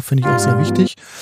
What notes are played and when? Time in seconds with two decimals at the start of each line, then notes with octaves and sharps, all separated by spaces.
0.23 G#2 G3 D4 F4 G4
0.64 F3 B3 F4